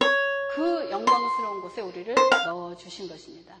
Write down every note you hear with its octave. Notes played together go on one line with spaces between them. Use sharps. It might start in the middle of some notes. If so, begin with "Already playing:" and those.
C#5
C6
C5
F5